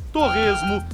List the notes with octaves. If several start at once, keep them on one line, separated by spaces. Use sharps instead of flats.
G5 F6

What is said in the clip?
torresmo,